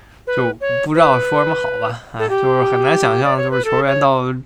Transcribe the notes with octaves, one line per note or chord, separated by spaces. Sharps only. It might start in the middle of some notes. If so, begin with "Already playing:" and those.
B4
C#5
B4
A4
G4
D5
C#5
B4
A4
C#5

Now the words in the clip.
就不知道说什么好吧，哎，就是很难想象，就是球员到